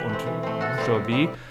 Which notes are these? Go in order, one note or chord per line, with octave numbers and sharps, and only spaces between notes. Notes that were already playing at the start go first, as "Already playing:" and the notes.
Already playing: E3 G4 B4
A3 C4
E3
A3 C4
A2 F#4 A4
G3 C4
A2
G3 C4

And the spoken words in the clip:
Und Buchstabe B